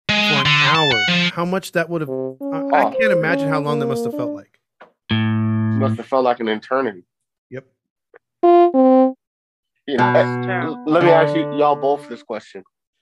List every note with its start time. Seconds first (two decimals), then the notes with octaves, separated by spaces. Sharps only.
0.09 G#3
0.45 D3
0.75 A5
0.92 F#5
1.08 F3
2.07 C3
2.41 C#4
2.94 C5
3.28 C#4
3.67 A#3
4.12 D4
5.11 A2
8.43 F4
8.74 C4
9.98 B2
11.01 D3